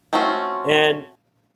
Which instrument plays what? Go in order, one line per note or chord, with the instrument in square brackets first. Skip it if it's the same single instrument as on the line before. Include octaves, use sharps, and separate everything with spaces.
[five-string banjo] A3 C4 C#4 F4 F#4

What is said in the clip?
And